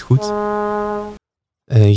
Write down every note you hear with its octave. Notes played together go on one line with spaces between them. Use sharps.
G#3